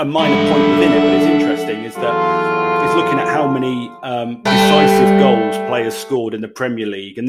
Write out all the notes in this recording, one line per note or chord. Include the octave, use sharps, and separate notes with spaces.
F3 G3 G#3 D4 A4 E5 F#5 B5
E2 F#3 F4 A4
G3 A3 B4 G5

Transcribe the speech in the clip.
a, minor point within it. But it's interesting is that it's looking at how many um, decisive goals players scored in the Premier League, and